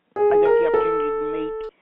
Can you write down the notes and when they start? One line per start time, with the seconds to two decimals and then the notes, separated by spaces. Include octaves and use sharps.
0.16 G#4
0.30 G#4
0.45 A#4
0.74 A4